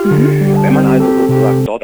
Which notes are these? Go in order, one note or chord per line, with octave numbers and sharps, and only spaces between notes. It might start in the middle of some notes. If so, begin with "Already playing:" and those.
Already playing: F4 G4
D3
G3 G4
A5
C4 C5
G4
G4 A4
C3 G4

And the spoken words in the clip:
Mhm. Wenn man also sozusagen dort